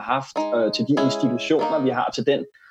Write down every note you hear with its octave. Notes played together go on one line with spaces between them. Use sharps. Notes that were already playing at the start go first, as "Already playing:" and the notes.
G#3 D#4
G#3 C#4 E4 G#4
D#3 A#3 D#4